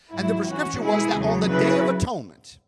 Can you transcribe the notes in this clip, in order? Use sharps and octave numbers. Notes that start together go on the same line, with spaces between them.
G#2 F#3 E4
E3 C#4 F#4
B2 G#3 E4 G#4
E2 C#3 F#3
C#3 F#3 E4 B4